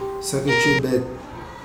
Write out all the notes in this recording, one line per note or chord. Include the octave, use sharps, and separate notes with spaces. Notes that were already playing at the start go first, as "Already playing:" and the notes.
Already playing: G4
A#4